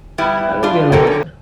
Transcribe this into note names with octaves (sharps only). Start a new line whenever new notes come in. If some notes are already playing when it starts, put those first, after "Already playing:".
G3 B3 E4
D4 F4
D3 F#3 C4 A4 A#4
C#4